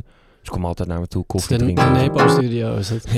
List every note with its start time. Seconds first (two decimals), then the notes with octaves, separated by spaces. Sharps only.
1.77 D#3 F3 G3 E4 G5 A5
2.18 C#3 E3 C4 D4 F4 F#4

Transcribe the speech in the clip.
Dus ik kom altijd naar me toe koffie de, de drinken. en zo. Nepo-studio is het.